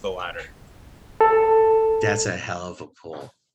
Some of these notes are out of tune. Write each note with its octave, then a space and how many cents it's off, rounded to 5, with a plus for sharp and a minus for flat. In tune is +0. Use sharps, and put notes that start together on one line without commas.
A4 +10